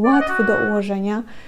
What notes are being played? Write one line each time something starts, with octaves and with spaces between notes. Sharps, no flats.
D5
F#5
D#5
F#4